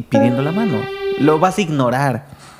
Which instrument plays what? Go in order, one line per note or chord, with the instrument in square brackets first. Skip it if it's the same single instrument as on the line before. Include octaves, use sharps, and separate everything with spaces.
[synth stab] C#4 [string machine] G4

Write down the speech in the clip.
pidiendo la mano. Lo vas a ignorar.